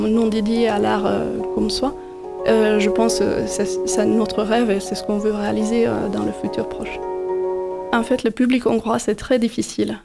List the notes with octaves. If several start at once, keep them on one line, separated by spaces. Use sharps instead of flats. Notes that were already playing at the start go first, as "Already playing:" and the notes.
Already playing: C#4 G#4 A#4 C#5
G#3
G#3 F#4
C#4
A#3 F#4
D#4
F#3 G#4
C#5
A#4
G#4
F#3 F#4
C#5
A#4
C#4 G#4
F#3 A#4
F#3 F#5
D#5
C#5
D#5
F#5
C#4 D#5
C#4
F#5
D#5
G#3 C#5
A#4
G#3 F#4
A#4
G#4
C#4
F#4
D#4 G#4
F#3 A#4
G#4
A#4
F#3 A#4
C#5
A#4
D#4 A#4
G#4